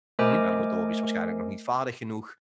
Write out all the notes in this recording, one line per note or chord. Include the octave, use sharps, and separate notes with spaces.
A3 A#4 C5 D#5 G#5 D6